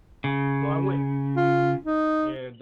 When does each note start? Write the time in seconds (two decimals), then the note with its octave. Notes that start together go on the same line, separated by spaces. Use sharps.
0.24 C#3
1.36 F4
1.86 D#4